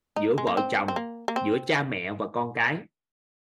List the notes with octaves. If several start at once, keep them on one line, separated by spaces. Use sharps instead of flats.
D#4
G#3
A#3
C4
C4
A#3
A#3
C4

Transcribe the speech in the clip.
giữa vợ chồng, giữa cha mẹ và con cái.